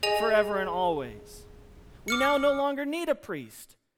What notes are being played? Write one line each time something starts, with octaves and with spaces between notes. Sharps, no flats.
G#4 D#5 G#5 F7
D6 F6 C#7